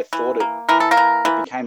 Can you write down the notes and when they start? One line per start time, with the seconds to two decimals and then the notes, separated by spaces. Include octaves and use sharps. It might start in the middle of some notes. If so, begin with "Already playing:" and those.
0.13 E3
0.40 A#3
0.69 E3 A#4
0.80 A4
0.91 A#3 A#4
0.97 E3
1.25 E3